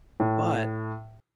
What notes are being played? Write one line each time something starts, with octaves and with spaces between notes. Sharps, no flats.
A2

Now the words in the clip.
But